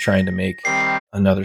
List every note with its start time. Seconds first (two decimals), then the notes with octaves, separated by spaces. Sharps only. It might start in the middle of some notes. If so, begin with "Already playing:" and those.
Already playing: A#6
0.64 D#3 G3 C4 G4 C7